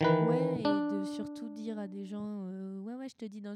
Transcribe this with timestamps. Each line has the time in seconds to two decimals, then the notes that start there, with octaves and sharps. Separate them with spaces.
0.01 D#3 E3 B4
0.65 D4